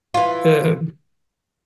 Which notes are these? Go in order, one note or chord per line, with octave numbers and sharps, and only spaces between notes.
E3 F4